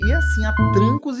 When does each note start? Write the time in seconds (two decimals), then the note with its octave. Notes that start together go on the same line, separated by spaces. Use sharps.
0.01 D2 F#6
0.57 A2 A3 C6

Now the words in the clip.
E assim, a trancos